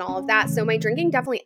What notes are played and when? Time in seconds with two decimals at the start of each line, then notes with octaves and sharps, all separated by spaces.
0.09 C#4
0.43 C#3 E3 A3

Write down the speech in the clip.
all of that so my drinking definitely